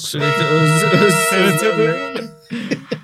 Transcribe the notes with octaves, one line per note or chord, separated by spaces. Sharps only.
A#4 E5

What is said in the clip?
Sürekli öz, öz sözlerle.